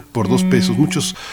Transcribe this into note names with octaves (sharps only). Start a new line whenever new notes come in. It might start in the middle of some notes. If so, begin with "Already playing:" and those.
F#3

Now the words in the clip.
por dos pesos, muchos